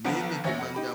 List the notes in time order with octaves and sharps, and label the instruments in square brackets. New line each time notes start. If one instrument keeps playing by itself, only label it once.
[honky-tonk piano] B1 D3 F3 B3 D7
A1 E2 C#4 C#5 E5 A#6
F2 F#5
D#4 G4 B5